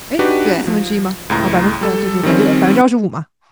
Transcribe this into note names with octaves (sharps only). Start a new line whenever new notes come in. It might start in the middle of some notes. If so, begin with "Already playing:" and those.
D4 D#4 F#4 G4 B4
F3
C#2 A2 A#5
G3 A4
D#3 F3 G3 C4 C#4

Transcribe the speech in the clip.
哎，对，四分之一吗？啊，百分呃，对对，反正就百分之二十五嘛。